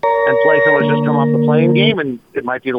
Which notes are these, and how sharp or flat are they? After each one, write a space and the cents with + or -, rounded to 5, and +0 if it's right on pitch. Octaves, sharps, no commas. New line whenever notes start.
A#4 +0 C#5 +40 A#5 +0
D3 +10 A#3 +0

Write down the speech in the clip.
and play someone who's just come off the playing game, and it might be the